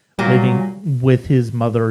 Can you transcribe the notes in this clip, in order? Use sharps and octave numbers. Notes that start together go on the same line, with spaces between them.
A#2 F#3 G3 A#3